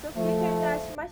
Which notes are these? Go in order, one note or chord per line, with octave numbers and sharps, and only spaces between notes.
F3 A3